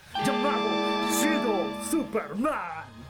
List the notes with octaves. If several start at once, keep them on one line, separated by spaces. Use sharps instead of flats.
G#3 A#3 E4 G#4 D5 G5 A5 D6